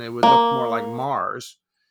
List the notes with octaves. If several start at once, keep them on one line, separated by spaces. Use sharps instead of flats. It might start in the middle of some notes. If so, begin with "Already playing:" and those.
A#3